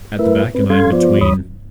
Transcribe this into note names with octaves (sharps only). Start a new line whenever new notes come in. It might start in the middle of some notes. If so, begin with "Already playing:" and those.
A3 E4 A#4 B4 E5
C4 B4
G3 C#4 A4 F5 C6 G#6
F3 B3 F4 C5 D5
D#2 E3 C#5 B5 D#6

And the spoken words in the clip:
at the back and I am between